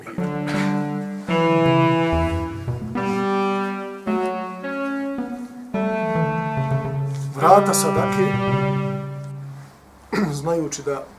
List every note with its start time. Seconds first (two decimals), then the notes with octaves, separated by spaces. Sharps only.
0.18 D3 F#3
0.54 G3
1.29 E3 F#3
1.47 D3
1.58 B2
1.66 C#3
1.84 B2
2.12 E2
2.26 F#2
2.40 G2
2.54 B2
2.68 B2
2.82 A3
2.95 G3 B3
4.06 F#3 A3
4.63 C#4
5.18 B3
5.73 G3 A3
5.88 F#3
6.01 E3
6.15 E3
6.23 D3
6.29 E3
6.43 D3
6.57 C#3
6.71 C#3
6.85 C#3
7.41 G3
7.97 B2
8.15 D3
8.34 B2
8.48 B2
8.52 C#3